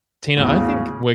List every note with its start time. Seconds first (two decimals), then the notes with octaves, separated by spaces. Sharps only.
0.37 G#1 E2 A2 C#3